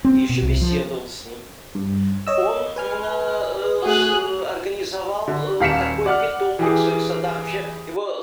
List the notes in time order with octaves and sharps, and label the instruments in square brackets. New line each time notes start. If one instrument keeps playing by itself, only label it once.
[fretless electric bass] C4
B2
C2
F3
[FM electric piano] G2
C#5 D#5 E6
B4 G#5 F6
[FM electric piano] A3 F#4 [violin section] G#4 F#6
[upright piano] D3
D#1 F5 B6 C#7 E7
D5 F#5 F6
E3 G4 G#4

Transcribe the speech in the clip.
и еще беседовал с ним. Он э, э, организовал такой питомник в своих садах. Вообще его